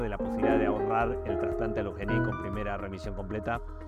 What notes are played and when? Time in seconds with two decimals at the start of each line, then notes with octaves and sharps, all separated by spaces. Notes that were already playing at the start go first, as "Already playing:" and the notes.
0.20 A#3 C5
0.42 C4 C#4 F4 F#4 G#4 C#5
0.79 G4
1.29 F4 G#4 E5
2.08 B2 E4 B5 F#6
2.32 D6